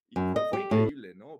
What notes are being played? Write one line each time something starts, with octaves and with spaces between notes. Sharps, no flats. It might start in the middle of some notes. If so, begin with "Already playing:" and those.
F#2
D#5
G4
A2